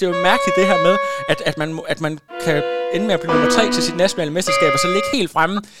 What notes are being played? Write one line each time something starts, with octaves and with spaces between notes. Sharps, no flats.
C#5
F4 B4
B3 D#4 E4 B4 D6
C#5 D#6 C7 D7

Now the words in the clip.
Det er jo mærkeligt det her med, at, at, man, at man kan ende med at blive nummer tre til sit nationale mesterskab, og så ligge helt fremme